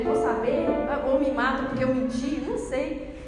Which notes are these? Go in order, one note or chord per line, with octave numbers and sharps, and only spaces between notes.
F4 A4
E4
D4 F4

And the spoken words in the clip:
Eu vou saber, ou me mata porque eu menti, não sei.